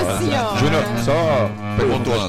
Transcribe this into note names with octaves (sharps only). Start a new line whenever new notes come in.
G#2
G#2
A#2
G#2
G#2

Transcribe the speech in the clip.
senhora! Júnior, só Pontuando.